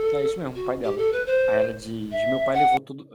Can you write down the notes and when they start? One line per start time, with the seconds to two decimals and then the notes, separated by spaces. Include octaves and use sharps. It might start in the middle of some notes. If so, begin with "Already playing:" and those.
Already playing: A4
0.55 F#4
0.84 G4
0.97 A4
1.12 B4
1.26 C5
2.11 E5
2.54 F#5